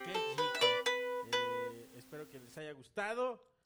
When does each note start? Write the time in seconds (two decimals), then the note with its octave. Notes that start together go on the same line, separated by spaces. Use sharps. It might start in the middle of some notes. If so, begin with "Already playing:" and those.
Already playing: C4 G4
0.14 A4
0.38 B4
0.55 E5
0.61 B4 D5
0.86 B4
1.33 B4